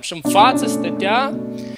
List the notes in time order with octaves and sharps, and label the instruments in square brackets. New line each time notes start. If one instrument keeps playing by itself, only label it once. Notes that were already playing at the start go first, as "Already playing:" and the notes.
[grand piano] B2 [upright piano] D4
[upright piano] C#4
D4
[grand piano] A3
A3
B2